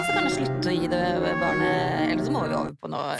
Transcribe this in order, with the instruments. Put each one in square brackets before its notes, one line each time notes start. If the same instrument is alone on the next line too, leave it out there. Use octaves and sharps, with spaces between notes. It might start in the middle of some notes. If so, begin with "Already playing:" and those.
Already playing: [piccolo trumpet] F5
[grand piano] D#3 F#3
C3
D#3 F#3
D#2
D#3 F#3 C#4
[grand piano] D#2 [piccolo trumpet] C#5
[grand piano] D#3 F#3 C#4
C3
D#3 A#3 D#4
C3
D#3 A#3 D#4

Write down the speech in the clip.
så kan jeg slutte å gi det barnet, eller så må vi over på noe